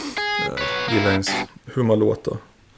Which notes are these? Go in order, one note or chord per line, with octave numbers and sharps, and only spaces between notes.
G#4
B4 C#5
A#3 E4
G2 B2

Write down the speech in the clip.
Uh, gillar ens hur man låter.